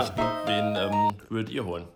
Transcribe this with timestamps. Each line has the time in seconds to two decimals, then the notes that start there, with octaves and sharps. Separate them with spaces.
0.18 D#4 G#4 C5 D#5 E5
0.47 F5
0.76 G#5
0.92 A#5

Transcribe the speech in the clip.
berichten. Wen ähm, würdet ihr holen?